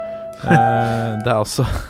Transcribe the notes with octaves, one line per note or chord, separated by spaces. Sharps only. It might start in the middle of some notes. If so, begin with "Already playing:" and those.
Already playing: E5
G5
F#5
E5
F#5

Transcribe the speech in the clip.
Uh, det er altså